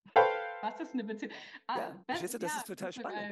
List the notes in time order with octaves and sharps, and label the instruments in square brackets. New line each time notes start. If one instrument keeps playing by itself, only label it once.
[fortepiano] A4 B4 C5 F5 G5 B5